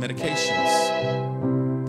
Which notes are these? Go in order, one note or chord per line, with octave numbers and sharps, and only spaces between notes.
B4 E5 G#5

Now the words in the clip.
medications.